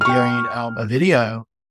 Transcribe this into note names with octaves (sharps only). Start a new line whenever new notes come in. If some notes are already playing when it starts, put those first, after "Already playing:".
G5 C#6 F6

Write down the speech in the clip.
doing um, a video